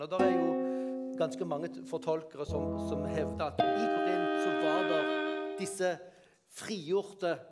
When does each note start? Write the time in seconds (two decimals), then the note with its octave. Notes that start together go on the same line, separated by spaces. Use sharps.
0.19 C4 F#4
2.48 F2 E3 G#3
3.60 D#4 G4 F5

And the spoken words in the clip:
Og Der er jo ganske mange fortolkere som, som hevder at i Korint så var det disse frigjorte